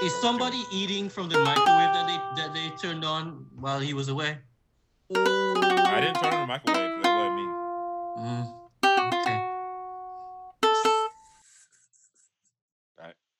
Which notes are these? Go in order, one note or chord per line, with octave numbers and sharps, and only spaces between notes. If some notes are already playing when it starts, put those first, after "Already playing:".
Already playing: B4
A#4
A4
G#4
G4
A#4
B4
G#4
G4
F#4
G4
F#4
F4
F#4
F4
D#4
E4
F4
G4
F#4
F4
F#4
A4
A4